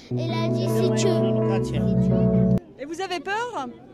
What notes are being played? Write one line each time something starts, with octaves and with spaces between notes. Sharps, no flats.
B2
A3 E4
B2
A3 E4
B2
A3 E4
B2
A3 E4
C2
B2 F#3 A3
C2
B2 F#3 A3
C2